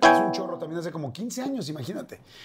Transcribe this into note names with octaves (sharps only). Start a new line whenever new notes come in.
B3 E4 C#5 G5 G#5